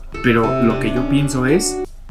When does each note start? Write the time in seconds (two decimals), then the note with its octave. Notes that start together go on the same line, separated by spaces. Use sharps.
0.14 A4
0.43 C3
0.70 D4
0.96 C#4
1.17 D4
1.48 F#4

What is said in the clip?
pero lo que yo pienso es